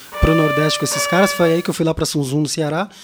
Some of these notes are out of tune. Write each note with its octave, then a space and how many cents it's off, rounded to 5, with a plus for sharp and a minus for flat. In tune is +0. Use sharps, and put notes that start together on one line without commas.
D5 +5
D5 -40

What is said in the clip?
pro Nordeste com esses caras. Foi aí que eu fui lá para Sunzum, no Ceará.